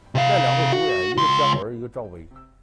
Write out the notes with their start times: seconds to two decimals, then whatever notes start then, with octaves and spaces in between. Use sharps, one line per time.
0.15 C3 F5
0.72 F#4
1.17 C#2 C6